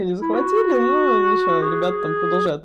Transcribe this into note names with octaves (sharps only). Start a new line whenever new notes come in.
E4
F#4
G#4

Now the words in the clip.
и не захватили, но ничего, ребята там продолжают